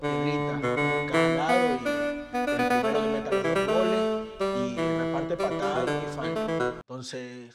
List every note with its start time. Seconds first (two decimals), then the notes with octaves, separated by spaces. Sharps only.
0.03 D3
0.63 B2
0.76 D3
1.13 E3
1.48 B3
1.85 D4
2.34 B3
2.47 D4
2.59 B3
2.70 B3
2.83 A3
2.94 A3
3.31 G3
3.44 E3
3.55 G3
3.68 A3
4.40 G3
4.77 E3
5.39 G3
5.50 E3
5.62 G3
5.74 B2
5.87 D3
6.23 E3
6.35 A3
6.48 E3
6.59 B2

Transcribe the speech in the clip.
piedritas cada lado y el primero que meta los dos goles y reparte patadas y no hay falta. Entonces,